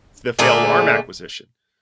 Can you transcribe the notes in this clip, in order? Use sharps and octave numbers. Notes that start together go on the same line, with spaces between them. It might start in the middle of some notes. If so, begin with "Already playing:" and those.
A#2 D3 A3 G#4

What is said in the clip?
the failed arm acquisition.